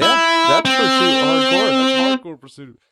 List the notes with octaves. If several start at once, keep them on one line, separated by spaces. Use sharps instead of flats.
E4
C4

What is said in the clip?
yeah, that's pursuit hardcore. That's hardcore pursuit.